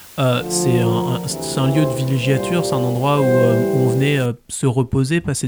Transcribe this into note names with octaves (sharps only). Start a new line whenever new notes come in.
D2 D3 F3
A#4
D2 C3 E3
C5
C2 A#2 G3 C5
A2 E3 G3 C5